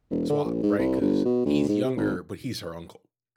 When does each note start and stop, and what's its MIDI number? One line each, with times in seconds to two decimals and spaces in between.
0.10 0.26 28
0.30 0.42 50
0.44 0.58 34
0.63 0.74 44
0.79 0.97 36
1.01 1.25 31
1.25 1.43 47
1.45 1.65 38
1.69 1.80 44
1.84 1.92 48
1.96 2.14 32